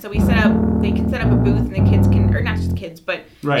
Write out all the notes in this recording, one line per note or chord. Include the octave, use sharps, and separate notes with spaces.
B1 F2 G3
D#1 A3
B1 A#2 B3
A#1 G2 G3
F1